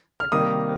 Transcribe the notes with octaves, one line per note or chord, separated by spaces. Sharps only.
F6
C3 D#3 G3 A#3 D#6